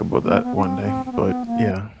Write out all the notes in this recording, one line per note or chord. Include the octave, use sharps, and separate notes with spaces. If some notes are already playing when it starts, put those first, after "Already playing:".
A#3
B3
C#4
C4
C4
C4
B3
A#3
B3
A#3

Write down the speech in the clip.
about that one day, but yeah,